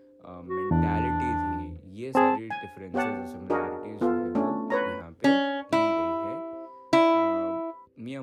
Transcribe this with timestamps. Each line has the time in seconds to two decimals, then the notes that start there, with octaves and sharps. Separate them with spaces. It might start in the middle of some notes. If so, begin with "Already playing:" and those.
0.48 F#4
0.71 E2 D4
2.15 C4 G#4 A5
2.50 G#5
2.94 B3 G4 C#5 F#5 A5
3.50 D4 F#4 G#4 A#4 D#5
4.01 B3 F4 A4
4.35 A3 C#4 D4
4.70 B4 C#5 A#5
5.24 C#4
5.73 E4
6.93 E4